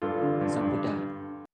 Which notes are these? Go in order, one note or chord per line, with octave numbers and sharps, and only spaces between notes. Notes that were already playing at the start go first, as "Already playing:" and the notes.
G2 F4 A4
D3
G2
G2